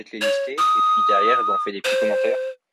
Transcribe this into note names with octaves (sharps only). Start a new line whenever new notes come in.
C#5
D#6
C5